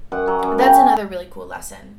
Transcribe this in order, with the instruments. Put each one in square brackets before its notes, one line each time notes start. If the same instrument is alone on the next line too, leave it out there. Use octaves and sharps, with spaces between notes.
[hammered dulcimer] F#2 F#5
F#3
F#2
C#3 G5